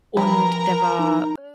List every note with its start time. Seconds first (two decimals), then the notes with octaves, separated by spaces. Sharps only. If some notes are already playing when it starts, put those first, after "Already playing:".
0.17 F3 A#4 A#5 B5
0.99 D#4